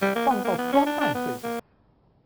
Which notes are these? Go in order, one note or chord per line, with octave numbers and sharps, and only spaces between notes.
G3
A#3
B3
A#3
B3
C#4
D4
D4
B3
A#3